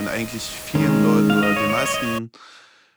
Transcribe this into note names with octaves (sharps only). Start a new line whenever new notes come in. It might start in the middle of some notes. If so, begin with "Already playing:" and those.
Already playing: D#5
D#3 G#3 C#4
F5
D#5
C#5
C#5
D#5
C#5
D#5
C#5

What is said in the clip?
und eigentlich vielen Leuten oder den meisten